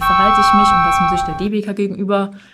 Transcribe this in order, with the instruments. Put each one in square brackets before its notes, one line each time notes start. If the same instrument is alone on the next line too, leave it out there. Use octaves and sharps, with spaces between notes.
[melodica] G5 C#6 E6